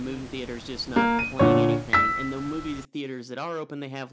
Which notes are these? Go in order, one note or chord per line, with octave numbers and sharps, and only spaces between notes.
A#3
D#7
A#2 D3 C#5
E6 B6